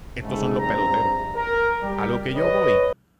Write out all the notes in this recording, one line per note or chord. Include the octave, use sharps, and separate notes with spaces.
G#2 C#3 A3
A#1 G2 C3 C4 A#5
A#4
G3 G4
B4 C#5 D#5